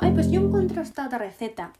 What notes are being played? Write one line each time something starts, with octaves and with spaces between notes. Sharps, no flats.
F1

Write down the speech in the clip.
Ay, pues yo encontré esta otra receta.